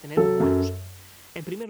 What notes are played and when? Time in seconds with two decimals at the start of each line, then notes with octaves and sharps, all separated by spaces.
0.17 F#3 A4
0.40 F#2